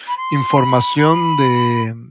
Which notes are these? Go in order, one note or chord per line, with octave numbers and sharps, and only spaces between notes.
B5
C6
B5
B5